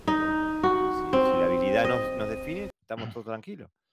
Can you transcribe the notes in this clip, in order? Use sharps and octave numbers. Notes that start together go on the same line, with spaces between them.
D#4
F#4
C4
D#5